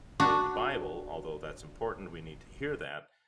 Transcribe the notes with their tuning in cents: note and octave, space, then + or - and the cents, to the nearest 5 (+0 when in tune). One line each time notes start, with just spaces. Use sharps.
D4 +0 F#4 +0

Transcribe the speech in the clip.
the the Bible, although that's important. We need to hear that,